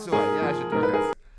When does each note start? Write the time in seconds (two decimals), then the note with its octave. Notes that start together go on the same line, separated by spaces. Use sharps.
0.12 G#2 G#4 A#4
0.42 F3
0.72 G#2 A#4
0.83 B4
0.93 G#4 A#4